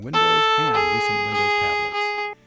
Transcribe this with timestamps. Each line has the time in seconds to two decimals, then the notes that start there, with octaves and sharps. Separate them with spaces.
0.13 A4
0.74 G#4
1.34 G#4
1.93 G#4